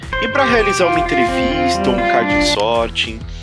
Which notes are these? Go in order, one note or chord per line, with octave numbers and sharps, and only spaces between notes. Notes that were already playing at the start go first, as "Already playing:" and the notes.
C5
G4
G4
F4
F4
C4
F4
G3
F4
D4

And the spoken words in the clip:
e para realizar uma entrevista ou um carding sorting.